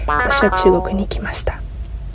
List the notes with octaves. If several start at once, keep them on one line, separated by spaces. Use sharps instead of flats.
D3
B3
C#4
B3
F#3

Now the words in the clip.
私は中国に行きました。